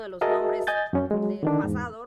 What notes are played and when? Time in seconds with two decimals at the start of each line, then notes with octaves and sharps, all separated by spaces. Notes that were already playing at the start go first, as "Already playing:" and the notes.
0.21 F#4 G#4 A#4 D#5 E5 A5
0.67 D#5 G#5 G6 A6
0.93 F#2 C#4
1.11 F#3 G#3
1.43 D3 D#3 D4
1.64 E2 G#2